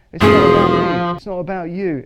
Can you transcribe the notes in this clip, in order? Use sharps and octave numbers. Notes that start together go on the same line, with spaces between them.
E1 G2 F3 A3 C#4 G#4